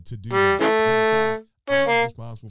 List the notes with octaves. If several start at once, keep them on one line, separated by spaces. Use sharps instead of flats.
G3
C#3 E3 A3
C#4
A#3